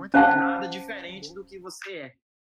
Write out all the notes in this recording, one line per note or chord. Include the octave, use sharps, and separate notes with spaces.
C#4 C5 F5 F#5 A5 D6